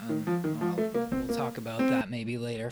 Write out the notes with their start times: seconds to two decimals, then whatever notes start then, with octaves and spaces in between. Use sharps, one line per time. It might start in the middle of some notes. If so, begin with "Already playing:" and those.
0.09 D#3
0.27 F3
0.44 D#3
0.61 F3
0.78 A3
0.95 A#3
1.12 C4
1.29 A#3
1.79 C4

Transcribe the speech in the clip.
Um, well, we'll talk about that maybe later.